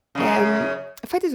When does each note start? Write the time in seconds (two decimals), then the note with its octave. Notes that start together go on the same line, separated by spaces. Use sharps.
0.15 F#2 C#3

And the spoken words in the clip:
Ehm, faktiskt